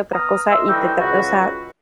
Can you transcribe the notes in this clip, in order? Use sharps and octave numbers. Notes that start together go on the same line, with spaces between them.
B3 A#5 D#6 F6
D#5 E5 C6 E6
D2 E3 G3 D#4 F#4 G5
C#2 F#4 B4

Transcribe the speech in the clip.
otra cosa y te trae, o sea,